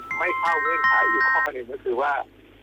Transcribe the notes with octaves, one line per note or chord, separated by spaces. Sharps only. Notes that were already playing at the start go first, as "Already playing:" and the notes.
Already playing: E6
C6 C7
C6
G6 A#6
E6
C6 A#6
C6
G6 A#6